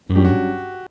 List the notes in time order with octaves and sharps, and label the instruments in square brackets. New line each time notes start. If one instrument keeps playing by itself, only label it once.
[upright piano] G2 F#3 C#4 [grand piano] G4
[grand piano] F#4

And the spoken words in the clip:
mhm.